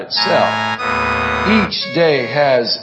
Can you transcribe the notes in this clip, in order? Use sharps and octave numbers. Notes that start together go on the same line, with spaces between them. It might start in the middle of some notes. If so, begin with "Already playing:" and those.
A2 G#5 A#5
D#2 A2 B3 D#6
C#5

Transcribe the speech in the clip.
itself. Each day has